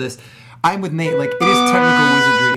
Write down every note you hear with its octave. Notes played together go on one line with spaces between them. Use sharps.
B4
B3 D6
B4